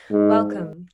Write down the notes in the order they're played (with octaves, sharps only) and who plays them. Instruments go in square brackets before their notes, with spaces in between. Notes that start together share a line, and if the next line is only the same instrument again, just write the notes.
[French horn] G#2